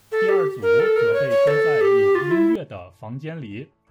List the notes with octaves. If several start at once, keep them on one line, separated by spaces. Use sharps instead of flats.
A4
G4
A#4
A4
A#4
C#5
C#5
A4
G4
F4
E4